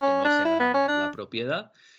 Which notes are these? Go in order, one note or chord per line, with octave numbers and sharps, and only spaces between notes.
C#4
D4
E4
B3
C#4
D4